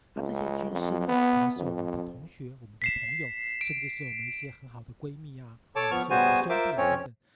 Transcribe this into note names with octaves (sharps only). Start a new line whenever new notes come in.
C#2
F2
B3
F2
B6 C7 E7
D7
A4 C#5 A5 D6
F3 B3 C#6 F6
C#3 G3 B3 F#4 C5 G#5
F4 A#4 C5 E5 D6
F2 C4 C#4 C#5